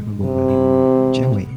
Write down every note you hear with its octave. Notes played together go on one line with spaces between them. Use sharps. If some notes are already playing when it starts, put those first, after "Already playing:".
C3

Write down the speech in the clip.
ngegombalin cewek